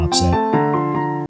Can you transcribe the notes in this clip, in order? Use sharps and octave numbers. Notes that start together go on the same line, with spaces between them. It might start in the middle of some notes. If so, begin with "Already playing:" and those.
Already playing: F3
C4 G5
A3 A5
D3 A#5
F3 C6
D3 A#5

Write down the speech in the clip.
upset.